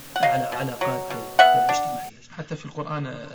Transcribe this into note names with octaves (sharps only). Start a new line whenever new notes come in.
F#5
F#3 D#5 F5
B2
F#3
B2
B3 E5 F#5
D4